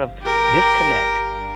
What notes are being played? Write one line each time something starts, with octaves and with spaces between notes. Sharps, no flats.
G4 A#4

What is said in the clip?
of disconnect.